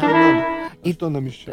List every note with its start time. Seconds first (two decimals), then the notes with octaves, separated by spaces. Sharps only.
0.02 D4
0.07 A#4
0.13 E4